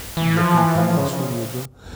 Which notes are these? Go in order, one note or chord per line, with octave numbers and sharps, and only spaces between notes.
E3
F3
E3
F3
C#3